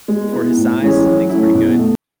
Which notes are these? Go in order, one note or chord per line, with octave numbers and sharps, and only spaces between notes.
G#3
B3 E4
A2
E3 G#3 C#4 G#4
F#3
A3 C#4 E4
B2
A3